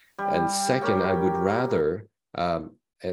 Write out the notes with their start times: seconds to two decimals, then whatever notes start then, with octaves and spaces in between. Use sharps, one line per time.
0.18 G3
0.81 G4 A#4 C#5 G5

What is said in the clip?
And second, I would rather um,